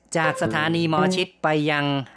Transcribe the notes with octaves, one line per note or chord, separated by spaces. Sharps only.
C5
A2
F#3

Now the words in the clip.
จากสถานีมอชิดไปยัง